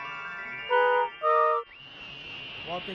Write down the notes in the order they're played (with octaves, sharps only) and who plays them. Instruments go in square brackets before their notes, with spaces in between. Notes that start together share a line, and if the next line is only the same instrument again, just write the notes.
[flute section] G#4 A#5 [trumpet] B4
[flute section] A#4 D6 E6 [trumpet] D#5